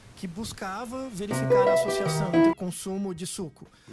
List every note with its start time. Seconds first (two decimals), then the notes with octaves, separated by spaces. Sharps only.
1.31 C3
1.50 B4
1.66 E5
1.88 G4
2.05 D#3
2.33 E4